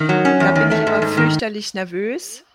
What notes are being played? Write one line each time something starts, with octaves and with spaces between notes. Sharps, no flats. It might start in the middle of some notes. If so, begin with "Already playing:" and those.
Already playing: D#3
F#3
C#4
E2
D#3
A3
G#2
G#2
D#3